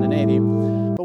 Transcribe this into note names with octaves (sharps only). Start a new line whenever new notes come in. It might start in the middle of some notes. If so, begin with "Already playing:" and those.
Already playing: A2 G3 E4 G4
A3
G3